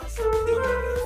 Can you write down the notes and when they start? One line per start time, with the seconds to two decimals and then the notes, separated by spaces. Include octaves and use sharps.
0.17 A#4
0.22 A4
0.45 A#4
0.57 C5
0.67 B4